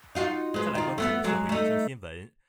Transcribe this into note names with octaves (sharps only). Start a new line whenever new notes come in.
D#4 F4 F#4
G#3 B4
D#3 F4
A3 B3 F#4
F#3 G#3
A3 D#4